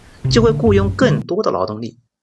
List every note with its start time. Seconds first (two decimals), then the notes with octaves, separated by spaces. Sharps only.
0.25 A1 C3
0.45 D3 A#3
0.65 A1 F#2
1.02 D3 D#3 G#3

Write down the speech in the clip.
就会雇佣更多的劳动力，